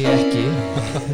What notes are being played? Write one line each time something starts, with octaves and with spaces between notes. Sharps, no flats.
C4 C#4 E4 A#4 D5